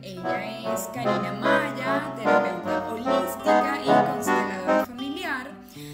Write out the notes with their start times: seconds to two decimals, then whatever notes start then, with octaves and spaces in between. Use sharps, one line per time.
0.22 A#2 F#3 B3 E4
0.63 A#2 F#3 A3
1.03 B2 G#3 C4 F4 G#4
1.43 G#3 C#4 E4 G#4 B4
1.84 F#3 A3 C#4
2.24 G#3 B3 D4 F4 A#4
2.64 F#3 A#3 D#4
3.05 F#3 A3 C4
3.45 G#3 B3 D#4 G#4
3.85 C#3 E3 G#3 B3
4.26 G3 B3 D4 F#4
4.67 G#3 C4 D#4